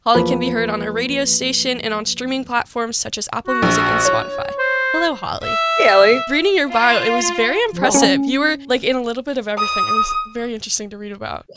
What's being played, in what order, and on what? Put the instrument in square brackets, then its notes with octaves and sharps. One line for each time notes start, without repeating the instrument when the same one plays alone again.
[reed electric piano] E2 F3 A#3 B4
[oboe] F#4
[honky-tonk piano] A#1
C#5
[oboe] C5
[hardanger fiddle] E5
[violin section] F4
[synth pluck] C#4
[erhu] D#6